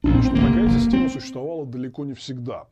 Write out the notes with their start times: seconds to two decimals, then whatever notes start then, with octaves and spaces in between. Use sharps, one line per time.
0.04 A#1 A#2 D4
0.15 C4
0.25 C4
0.35 F1 D#2 D3 A#3
0.64 F1 F2 D3
0.93 C4